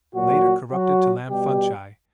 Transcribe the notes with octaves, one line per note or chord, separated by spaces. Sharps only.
A#2 F#3 F#4
F#3 F#4
B2 G3 G4